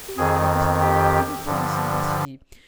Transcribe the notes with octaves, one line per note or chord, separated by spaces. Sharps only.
F2 D#3 G#4
G4
G2 D3 F3